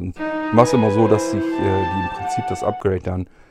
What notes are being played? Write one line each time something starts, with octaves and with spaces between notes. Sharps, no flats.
D#4
B4 G#5
E4 C5
G4 A5
F#5